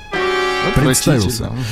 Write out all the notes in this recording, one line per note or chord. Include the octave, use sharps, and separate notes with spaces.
G3 C4 C#4 F#4 G4